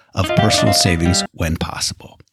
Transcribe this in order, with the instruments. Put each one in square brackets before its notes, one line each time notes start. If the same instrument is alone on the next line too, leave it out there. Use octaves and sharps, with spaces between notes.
[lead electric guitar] D#4
[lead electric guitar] F4 [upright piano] D#5
[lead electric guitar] G4 [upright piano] F5
[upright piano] D5
[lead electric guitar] D#4
[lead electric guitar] D4 [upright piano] D#5
[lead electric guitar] C4 [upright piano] F5
[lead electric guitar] B3
G3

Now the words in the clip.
of personal savings when possible.